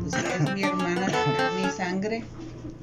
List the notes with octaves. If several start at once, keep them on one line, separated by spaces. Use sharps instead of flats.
C4
C4
B3
C4
D4
C#4
B3
B3 A4
C4
C#4